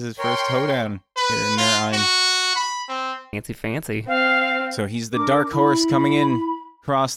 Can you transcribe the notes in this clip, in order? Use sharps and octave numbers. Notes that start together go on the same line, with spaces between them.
A#4 C#5 G5 C6
B4
F4
F#4
B5
C4
C4 F5
D4 A#4 D6
E4 B5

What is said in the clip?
his first hoedown here in Nur Ein. Fancy, fancy. So he's the dark horse coming in across